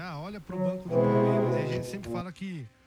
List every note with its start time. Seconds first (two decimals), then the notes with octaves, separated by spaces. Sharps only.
0.51 F#3
0.90 B2 E3 G#3 C4 E4
1.09 C3
1.27 C3
1.47 B2
1.66 B2
2.05 A#2